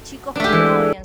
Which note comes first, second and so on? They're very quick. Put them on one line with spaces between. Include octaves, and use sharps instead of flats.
D4 A3 G4 G#3 E3